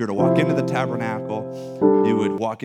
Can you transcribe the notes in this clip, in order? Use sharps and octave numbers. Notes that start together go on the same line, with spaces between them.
C3 F3 C4 E4
G3 D4 A4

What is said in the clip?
you were to walk into the tabernacle, you would walk